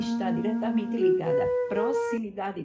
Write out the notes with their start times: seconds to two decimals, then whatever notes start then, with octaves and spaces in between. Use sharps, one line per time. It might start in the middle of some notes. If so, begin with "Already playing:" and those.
Already playing: A#3
0.99 F#4
1.25 B4
1.74 A#4
1.92 A#4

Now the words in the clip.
está diretamente ligada à proximidade